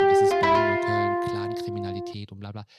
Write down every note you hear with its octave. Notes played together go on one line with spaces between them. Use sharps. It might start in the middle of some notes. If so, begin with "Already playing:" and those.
Already playing: G4
F4
E4
F4